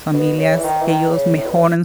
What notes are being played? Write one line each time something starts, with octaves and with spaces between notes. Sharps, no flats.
B2
C#3
E3
D#3
E3
D#3
C#3
A2
B2
A2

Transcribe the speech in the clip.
familias, ellos mejoran